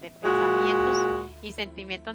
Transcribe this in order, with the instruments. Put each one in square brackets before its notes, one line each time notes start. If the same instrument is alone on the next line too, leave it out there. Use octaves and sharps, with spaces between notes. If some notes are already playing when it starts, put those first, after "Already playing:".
[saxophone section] A#2 G#3 F#4